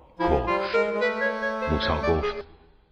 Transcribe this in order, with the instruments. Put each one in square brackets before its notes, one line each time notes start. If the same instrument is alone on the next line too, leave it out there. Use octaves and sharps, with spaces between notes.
[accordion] F3 [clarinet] E4
[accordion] G3 [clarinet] F4
[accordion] G#3 [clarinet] A#4
[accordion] G#3
[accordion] A3 [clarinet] B4
[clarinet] C#5
C#5
C5
C#5
D5
G#4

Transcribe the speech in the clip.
کشت. موسی گفت